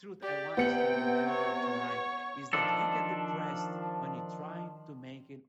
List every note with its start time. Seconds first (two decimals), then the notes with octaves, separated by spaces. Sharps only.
0.23 G4 D5
0.57 C3 B3 F#5 G5 C#7 F#7
1.29 C#5
2.53 D#3 F3 D4 A4